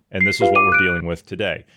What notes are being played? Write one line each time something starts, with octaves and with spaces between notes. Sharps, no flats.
C7
F4 G4 B4 F5
D6 D#7
F#6 D7